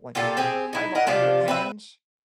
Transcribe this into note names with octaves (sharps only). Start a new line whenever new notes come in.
A#2 F4 G4 A4
C4 G4 G#4
D#4 E4
A#4 D#5 F#5
C3 F3 D4 F4
C4 B4 E5